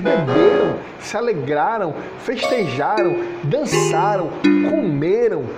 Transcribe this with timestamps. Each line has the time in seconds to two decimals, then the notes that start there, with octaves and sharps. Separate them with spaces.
0.05 E3 F3 E4 G#4 B4 C5
0.27 E2 A2 C#3 F3 G3 G#4
2.42 C#5 D#5 F5 C#6 D6 C#7
2.97 F4
3.72 D#3 F4 G4 G#4 G#5 C6
4.44 G3 D4 F4